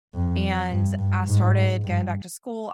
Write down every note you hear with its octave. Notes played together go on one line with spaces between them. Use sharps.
F2
G2
G2
G#2
G2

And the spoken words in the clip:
And I started going back to school.